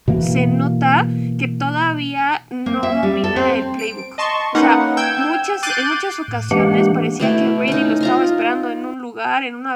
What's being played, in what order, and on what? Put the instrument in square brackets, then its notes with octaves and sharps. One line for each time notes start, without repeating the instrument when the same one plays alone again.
[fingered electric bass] B2 E3 A#3
[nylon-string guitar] A#3
E5
G3
A4
C4
[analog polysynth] D7
D#5 A5 C6 C#6
A#3 C#4 D#4 B4 F#5
G5 E6 G6 G#6
D6 F#6 G6 A6 C7 D#7
[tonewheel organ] A2
E3 G#3 A#3 D4 G4 F#5
[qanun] B2 A3 E4
C#4 D#4
F4 A#5 C6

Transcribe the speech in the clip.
se nota que todavía no domina el playbook. O sea, muchas, en muchas ocasiones parecía que Brady lo estaba esperando en un lugar, en una